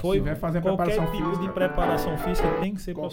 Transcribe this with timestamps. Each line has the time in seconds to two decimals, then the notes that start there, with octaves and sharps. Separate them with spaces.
0.97 G#4 B4
1.21 F3 C#6
1.61 D3 F#6
1.81 G#2 A3 B3 D4 F#4 G4
2.20 A4 E5 F5
2.39 C#2 D#3 E3 A3 G#4